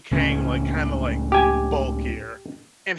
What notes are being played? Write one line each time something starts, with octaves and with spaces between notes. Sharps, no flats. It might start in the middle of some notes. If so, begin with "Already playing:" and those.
C#2 A2 C#4
G4 G#5